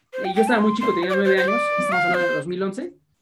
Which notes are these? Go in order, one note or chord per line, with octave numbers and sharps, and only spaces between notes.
C5
G5
G5
A5
C6
C6
C5
D5
C5
C5
C5
D5
F5
C5